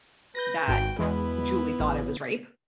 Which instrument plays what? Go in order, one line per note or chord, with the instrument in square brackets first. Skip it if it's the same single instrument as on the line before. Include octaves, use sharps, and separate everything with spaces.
[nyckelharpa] B4 [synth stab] G6 A#6
[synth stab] G#1 G#2 [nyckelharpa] F#4 G5
[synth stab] E2 G#3 [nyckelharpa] B3 E4
[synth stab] A1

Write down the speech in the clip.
that julie thought it was rape